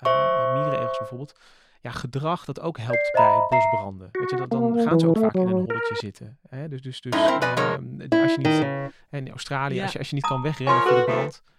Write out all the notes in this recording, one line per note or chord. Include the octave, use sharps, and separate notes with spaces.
C5 E5 C#6
D5 C7
C5 D#5 E5 A#5 B5
E5 A#5 C7
F#4
A#3
E3
A3
F#3
A#4
F#2 A2 D#4 E4
C4 E4 A#4 C5
F2 B4 D5 D#5 G#5
D3 F3 G#3 A#3 A#4 C#5
E4
D#3
C#3
A5 A#5 D#6
F3 A#4 C#5 G#5 C6
F#4 A4 B4
D#2 F3 A3